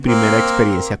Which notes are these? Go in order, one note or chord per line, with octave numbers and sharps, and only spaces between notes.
A#3 C4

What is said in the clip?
primera experiencia